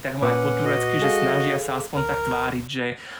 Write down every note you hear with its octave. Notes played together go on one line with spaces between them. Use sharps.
A#2 C#4 B4 F#5 D6
F#4 D#5
G#4 A4 F5
D2 A#4